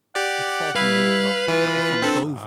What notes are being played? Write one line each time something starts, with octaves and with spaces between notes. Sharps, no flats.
G4 D5 F#5
G3 E4 B4 F5
E3 E4 F4
C4 D4 A4